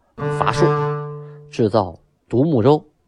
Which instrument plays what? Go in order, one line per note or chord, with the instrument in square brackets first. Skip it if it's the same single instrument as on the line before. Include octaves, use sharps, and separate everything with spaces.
[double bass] D3
D3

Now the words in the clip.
伐树，制造独木舟